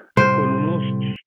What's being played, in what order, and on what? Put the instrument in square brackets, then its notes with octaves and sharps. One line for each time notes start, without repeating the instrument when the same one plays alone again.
[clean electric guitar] C2 A2 [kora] C5